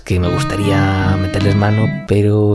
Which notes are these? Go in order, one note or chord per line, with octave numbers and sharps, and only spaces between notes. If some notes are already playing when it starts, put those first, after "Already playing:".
C#3 E3 G#3 D#4
C#3 E3 G#3 D4
F2 D3 G3 C4 D#4
F2 D3 G3 C4 E4
D3 G3 C4